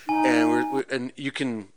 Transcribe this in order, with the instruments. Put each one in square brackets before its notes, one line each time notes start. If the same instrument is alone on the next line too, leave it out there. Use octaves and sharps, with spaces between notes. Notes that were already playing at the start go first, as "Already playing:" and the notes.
[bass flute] D#4 [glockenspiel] G#5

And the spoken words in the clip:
and we're, we and you can.